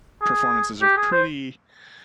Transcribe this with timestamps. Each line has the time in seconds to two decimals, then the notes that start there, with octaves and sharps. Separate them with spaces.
0.22 G#4
0.82 G4
0.97 G#4
1.12 C5